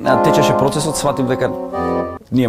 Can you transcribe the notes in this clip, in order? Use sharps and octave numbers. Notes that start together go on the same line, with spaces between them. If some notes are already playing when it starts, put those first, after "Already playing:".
G#3 C4 D4 F4
F#3 C4
F2 B3 G4 D5 D#5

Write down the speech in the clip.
течеше процесот, сватив дека ние